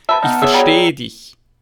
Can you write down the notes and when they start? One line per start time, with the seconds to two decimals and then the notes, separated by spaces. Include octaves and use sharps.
0.09 C3 B4 E5 A5
0.22 B3 D#4 F#5 F6
0.42 G#4 C#5 E5
0.54 F#3 G3 G5 A#5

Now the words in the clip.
ich verstehe dich.